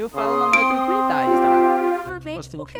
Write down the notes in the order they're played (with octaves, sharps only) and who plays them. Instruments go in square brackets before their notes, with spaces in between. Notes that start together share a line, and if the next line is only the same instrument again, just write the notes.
[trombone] C#3 [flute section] C6 D#6
[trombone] C4 [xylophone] D7
[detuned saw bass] F4 [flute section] G4